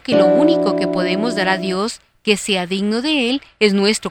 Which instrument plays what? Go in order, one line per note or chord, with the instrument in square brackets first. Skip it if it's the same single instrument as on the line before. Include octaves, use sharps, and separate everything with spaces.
[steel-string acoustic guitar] F3 D4 E4 F#4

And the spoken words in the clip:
que lo único que podemos dar a Dios que sea digno de Él es nuestro